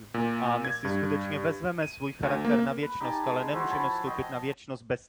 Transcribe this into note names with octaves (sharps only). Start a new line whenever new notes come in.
A#2
G#6
G2
D#7
D2
A#3
B4
D#4 G4 G#5 A5
G#3
F3 E4 F#4 C5
C#5 G#5 A5 B5
D#5 G5 C6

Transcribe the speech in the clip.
you. A my si skutečně vezmeme svůj charakter na věčnost, ale nemůžeme vstoupit na věčnost bez